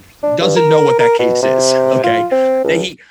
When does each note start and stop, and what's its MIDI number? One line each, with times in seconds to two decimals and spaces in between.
0.23 0.36 62
0.41 0.53 43
0.56 0.95 70
1.00 1.15 70
1.19 1.41 47
1.42 2.03 48
2.04 2.26 65
2.31 2.59 60
2.64 2.81 37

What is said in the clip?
doesn't know what that case is. Okay. Okay, that he